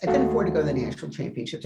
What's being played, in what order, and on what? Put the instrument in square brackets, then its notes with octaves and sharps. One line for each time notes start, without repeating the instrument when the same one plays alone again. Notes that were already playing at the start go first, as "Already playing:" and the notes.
[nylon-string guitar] D#2 G#3 A3 F#4 A4 F5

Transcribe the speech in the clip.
I couldn't afford to go to the national championships.